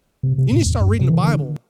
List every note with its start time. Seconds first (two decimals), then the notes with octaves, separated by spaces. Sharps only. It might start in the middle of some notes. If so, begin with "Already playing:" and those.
0.23 C3
0.38 C3
0.52 A2
0.66 E2
0.81 G2
1.00 C3
1.10 E3
1.24 D3